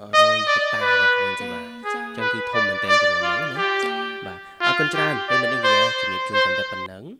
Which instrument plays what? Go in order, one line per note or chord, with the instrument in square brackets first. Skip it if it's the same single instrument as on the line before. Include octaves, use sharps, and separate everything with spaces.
[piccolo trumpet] D#5
D5
B4
G#4
B4
D5
D5
F4
G4
F4
G4
D5
C5
C5